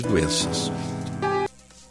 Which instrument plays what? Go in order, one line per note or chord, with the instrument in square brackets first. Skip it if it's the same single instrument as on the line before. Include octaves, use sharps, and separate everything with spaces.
[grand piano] E3 D4 B4
E2 G#2 C3
[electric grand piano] G4 G#5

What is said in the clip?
doenças.